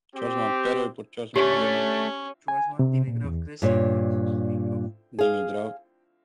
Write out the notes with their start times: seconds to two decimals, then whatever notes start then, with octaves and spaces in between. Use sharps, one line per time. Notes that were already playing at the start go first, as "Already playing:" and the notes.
0.16 C4 G4
1.36 A3 C#4 D4 G4 C#5
2.48 G#5
2.79 C3
3.07 A#2
3.24 E2
3.62 G2 A#2 C#5
5.19 G#4 F5